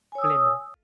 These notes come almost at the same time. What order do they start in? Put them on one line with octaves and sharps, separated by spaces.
G#5 C#5 E6 D#6